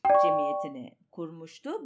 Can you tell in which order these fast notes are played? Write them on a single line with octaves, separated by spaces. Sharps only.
G5 D5 C#6